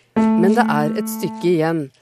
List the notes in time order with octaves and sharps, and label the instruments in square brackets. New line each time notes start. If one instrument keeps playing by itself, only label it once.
[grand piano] A3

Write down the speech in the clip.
Men det er et stykke igjen.